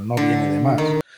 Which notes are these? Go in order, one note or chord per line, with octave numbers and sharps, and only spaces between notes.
D3
D#3